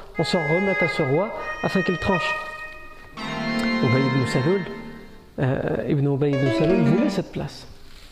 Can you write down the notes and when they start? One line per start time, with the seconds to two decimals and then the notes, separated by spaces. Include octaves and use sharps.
0.16 G#4
1.39 D#5
3.17 D#3 G3 A3 A#3 C4 F4 A#5 C6
6.33 C#5
6.46 E4
6.58 D#7
6.69 A#3
6.86 G3
6.98 D5